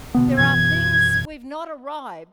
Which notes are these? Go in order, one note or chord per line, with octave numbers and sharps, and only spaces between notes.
B2 D3 B3
F#2 B2 E3 G#6